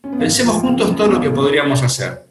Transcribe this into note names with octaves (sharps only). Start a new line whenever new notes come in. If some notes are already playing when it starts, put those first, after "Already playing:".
C#4
B3
G#1 A#3
F3
C#3 A#3
F#2
B3
G#1 A#3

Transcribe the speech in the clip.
pensemos juntos todo lo que podríamos hacer.